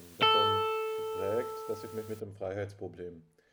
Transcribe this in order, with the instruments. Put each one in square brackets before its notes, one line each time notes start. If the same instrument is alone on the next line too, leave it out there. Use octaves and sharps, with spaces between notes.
[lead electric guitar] A4